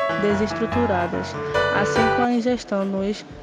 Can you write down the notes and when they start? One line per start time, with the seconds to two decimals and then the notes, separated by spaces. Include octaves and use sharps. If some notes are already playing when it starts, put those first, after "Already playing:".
Already playing: C#5 E5
0.09 E3
0.30 F#1
0.51 E3
0.72 F#2
0.92 F#1
1.13 F#1
1.34 D3
1.54 F#1 B4 D5
1.75 D3
1.96 F#1 G4 B4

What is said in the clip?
desestruturadas. Assim, com a ingestão dos